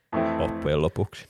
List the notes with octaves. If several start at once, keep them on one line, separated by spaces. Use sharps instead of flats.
F2 E3 A3 C4 E4